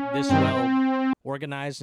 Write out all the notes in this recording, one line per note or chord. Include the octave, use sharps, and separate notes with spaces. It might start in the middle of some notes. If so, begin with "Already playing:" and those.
Already playing: C#4
G2 D#3 C4